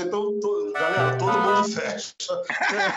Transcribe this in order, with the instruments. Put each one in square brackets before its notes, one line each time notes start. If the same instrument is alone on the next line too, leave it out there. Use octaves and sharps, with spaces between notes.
[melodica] D5 E5 F#5
[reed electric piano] B2 G4
[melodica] F#3 A4 B4 [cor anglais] B3 [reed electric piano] F5
[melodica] B4 E5 [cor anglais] D#5 [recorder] B5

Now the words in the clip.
Então, to- galera, todo mundo fecha.